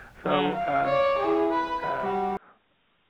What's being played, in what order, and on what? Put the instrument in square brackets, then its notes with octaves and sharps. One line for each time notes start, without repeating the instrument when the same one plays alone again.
[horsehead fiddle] F#3
F5
C#5 D5
E4 G#4
B4
G3 F#4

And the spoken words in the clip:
So Mm. um, uh,